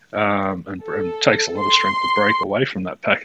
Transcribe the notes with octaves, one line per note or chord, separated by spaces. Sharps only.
A4
C6